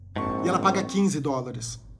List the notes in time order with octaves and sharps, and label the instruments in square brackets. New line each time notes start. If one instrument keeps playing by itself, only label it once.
[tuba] A#1 [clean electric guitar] G#2 [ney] C4 [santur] A5 C#6